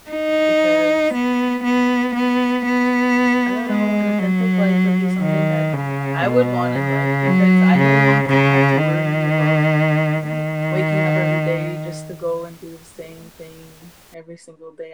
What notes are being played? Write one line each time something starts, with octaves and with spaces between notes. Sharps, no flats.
D#4
B3
B3
B3
B3
G#3
F#3
D#3
C#3
B2
C#3
F#3
C#3
C#3
D#3
D#3